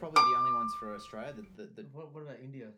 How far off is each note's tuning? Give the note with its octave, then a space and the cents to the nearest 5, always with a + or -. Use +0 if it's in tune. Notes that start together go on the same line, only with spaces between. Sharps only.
D6 +20